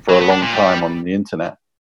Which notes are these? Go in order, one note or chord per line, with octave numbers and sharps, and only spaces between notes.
F#3
B3
D4
A#2
G3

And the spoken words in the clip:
for a long time on the internet